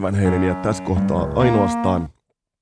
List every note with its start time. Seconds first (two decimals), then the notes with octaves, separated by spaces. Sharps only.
0.25 F#2
0.97 G2
1.18 D1
1.40 A#3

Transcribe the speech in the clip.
Van Halenia tässä kohtaa ainoastaan